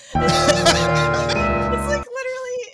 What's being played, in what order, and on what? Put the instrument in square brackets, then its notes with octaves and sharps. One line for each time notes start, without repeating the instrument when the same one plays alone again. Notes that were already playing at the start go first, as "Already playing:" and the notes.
[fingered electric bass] D#2 [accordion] A#2 [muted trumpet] E5 [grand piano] G5
[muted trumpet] F4
[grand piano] C#2 D#7 [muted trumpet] E5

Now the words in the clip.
It's like, it's like literally